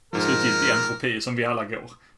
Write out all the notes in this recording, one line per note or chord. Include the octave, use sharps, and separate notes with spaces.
G#2 F3 A#4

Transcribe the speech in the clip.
slutgiltig entropi som vi alla går.